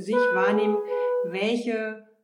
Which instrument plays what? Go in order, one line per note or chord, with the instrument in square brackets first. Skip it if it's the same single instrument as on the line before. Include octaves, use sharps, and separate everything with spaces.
[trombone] B4
G#4
B4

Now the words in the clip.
sich wahrnehmen, welche